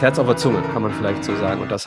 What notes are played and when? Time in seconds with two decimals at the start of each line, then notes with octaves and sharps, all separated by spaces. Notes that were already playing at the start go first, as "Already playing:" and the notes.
Already playing: D2 B4
0.10 C#3 E3
0.30 D2 B4
0.42 A#4
0.49 C#3 E3 A4
0.64 A#4
0.69 G#1
0.89 F#2 D#3
1.08 G#1
1.29 F#2 D#3
1.48 C2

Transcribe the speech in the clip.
Herz auf der Zunge, kann man vielleicht so sagen. Und das